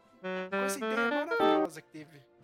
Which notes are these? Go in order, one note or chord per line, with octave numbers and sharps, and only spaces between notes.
F#3
G3
A3
A#3
D4
A#4
D#4 G4 A4